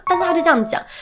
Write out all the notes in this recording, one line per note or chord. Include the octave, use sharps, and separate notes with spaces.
C#6
A#5
E5